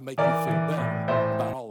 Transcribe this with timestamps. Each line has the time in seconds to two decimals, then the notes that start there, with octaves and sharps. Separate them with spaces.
0.18 E3 A#4 D5
0.47 E3
0.78 A2
1.08 A2 C5 E5